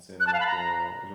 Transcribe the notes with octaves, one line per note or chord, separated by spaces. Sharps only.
F#6
A5
F5
B5
A#5